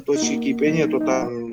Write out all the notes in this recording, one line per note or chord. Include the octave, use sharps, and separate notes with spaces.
D#4
A#3 F#4
F#3 D#4
D#4
F#3 F#4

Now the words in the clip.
точки кипения, то там